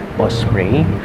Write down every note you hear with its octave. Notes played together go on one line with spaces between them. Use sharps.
G#1 D#2 A#2
G2 A#2 D#3 E3 G3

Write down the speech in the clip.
o spray,